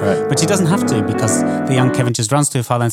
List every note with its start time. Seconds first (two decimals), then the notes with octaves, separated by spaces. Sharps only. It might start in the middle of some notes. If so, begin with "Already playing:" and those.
Already playing: G#1 A3
0.35 G#2 E3
0.72 B3
0.81 G#1 A3 C#4
1.14 F#4
1.21 E4
1.28 G#2 E3 B3 D4
1.76 B1 D4 F#4